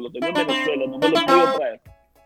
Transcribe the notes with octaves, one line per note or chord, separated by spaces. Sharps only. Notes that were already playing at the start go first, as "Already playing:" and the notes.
E4
D4
C4
D4
E4
C4